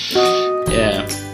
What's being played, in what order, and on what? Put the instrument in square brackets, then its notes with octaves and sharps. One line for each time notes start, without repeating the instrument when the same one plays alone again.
[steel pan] F#4 [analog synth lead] D#5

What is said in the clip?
对 yeah,